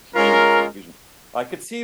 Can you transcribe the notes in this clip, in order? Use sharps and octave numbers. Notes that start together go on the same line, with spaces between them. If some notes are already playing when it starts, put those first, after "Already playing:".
G#3 C#4 F4 A#4